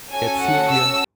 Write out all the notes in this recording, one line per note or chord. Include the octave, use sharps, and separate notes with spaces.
C#4 F#4 A4 G#5
F#5
E6